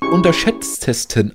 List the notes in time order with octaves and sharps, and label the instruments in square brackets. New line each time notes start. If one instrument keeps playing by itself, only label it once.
[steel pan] C#4 E4 G4 C#6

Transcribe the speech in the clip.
unterschätztesten